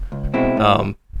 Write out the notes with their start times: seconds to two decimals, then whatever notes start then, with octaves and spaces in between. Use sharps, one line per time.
0.12 C#2
0.34 B2 G#3 C4 E4
0.57 A2